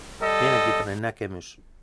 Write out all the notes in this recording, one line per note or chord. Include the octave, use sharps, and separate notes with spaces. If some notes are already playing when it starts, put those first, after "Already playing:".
G3 A4 D#5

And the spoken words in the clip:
mielenkiintoinen näkemys.